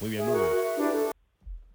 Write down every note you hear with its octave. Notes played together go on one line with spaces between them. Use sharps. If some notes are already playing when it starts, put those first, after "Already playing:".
G#4 E5
F#4 A#4
E5
D4 E4 G4 B4
A4